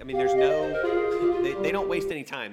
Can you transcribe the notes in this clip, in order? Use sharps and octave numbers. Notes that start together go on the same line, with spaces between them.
G4 F5
F5
D#5
D#5
C5
A#4
F4 G#4
F4 G4
F4
G4
G3